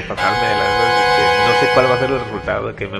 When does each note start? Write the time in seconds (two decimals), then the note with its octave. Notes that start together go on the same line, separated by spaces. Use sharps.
0.17 B4 C5 F#5 G#5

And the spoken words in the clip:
pasarme de lanzas y que no sé cuál va a ser el resultado que me